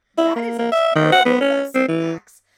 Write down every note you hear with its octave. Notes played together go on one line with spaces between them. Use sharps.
E4
A#3
A#3
E5
D#3
F#5
B3
C#4
C4
E3